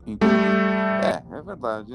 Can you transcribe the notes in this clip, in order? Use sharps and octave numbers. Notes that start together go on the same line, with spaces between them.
G3 A3